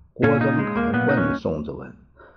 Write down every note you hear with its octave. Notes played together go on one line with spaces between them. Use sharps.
A#2 C#4
D#4
G#3
A#3
A#2 B3
D#4
C#4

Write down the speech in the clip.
郭增凯问宋子文